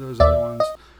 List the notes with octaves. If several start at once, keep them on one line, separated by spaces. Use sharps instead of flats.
D#2 D5 E5
D#5